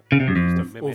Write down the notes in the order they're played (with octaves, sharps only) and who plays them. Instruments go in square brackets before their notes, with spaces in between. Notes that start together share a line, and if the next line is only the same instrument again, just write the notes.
[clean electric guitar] C#3
C3
F#2
F2